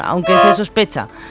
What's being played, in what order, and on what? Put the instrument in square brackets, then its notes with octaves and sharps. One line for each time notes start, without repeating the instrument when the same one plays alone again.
[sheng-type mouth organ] E5
C#5
D#5
F4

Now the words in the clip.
aunque se sospecha